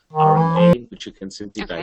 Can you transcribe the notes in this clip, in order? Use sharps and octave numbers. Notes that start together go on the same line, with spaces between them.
D#3
E3
F3